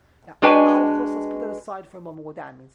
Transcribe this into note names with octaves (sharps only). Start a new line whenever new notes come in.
G#3 D4 F#4 B4 G5 G#5